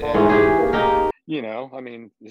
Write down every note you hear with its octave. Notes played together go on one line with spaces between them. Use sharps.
D3
G#2 E3 C#4
G4 G#4
A#3
D#4 G4 A#4